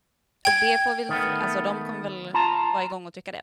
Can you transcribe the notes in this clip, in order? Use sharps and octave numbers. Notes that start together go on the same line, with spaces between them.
G5 G#6
D#3 A3 B3
F4 A5 A#5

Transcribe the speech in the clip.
och det får vi se, alltså de kommer väl vara igång och trycka det.